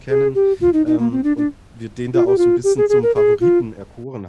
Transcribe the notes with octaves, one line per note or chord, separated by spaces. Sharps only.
G#4
G4
F4
D#4
D#4
A#3
C4
D4
D4
F4
G4
F4
G4
G#4
G#4
A#4
G#4
F4